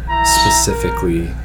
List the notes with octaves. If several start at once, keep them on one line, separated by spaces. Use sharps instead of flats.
E4 A#5
A#4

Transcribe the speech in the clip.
specifically.